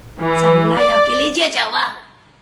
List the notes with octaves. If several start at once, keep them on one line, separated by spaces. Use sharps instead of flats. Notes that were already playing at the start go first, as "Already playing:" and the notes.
E3
D5